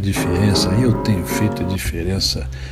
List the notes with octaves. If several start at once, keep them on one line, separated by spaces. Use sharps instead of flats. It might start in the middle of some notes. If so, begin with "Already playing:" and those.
F2 C3 D#3 F#3 C#4
F#2 D#3 G#3 C4 D#4
C#3 F#3 C4
C#3 F#3 A#3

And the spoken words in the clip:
diferença, eu tenho feito a diferença